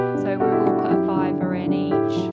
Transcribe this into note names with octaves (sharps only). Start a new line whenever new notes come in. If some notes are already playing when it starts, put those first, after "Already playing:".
Already playing: B2 G4 B4
G3 D4
B2 F#4 A4
E4 G4
G3 D4 F#4
F#4
F#2 E4 G4
D3 G3 D4
F#2
D3 G3 D4
A2 E4 G4
F#3